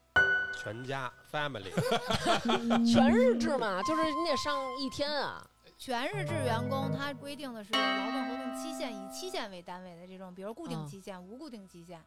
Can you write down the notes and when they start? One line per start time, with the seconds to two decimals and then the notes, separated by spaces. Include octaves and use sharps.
0.16 F#6
2.45 A#3
3.82 C6
6.12 D3
6.28 G#2
6.47 B4
6.66 C#7
6.82 D#3
7.73 C4 D#5 E5 C#6